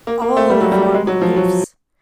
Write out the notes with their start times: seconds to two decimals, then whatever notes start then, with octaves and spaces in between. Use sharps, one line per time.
0.07 A#3
0.22 A#3
0.37 A3
0.50 G3
0.61 F#3
0.72 G3
0.82 G3
0.94 G#3
1.07 F#3
1.22 F3
1.36 F#3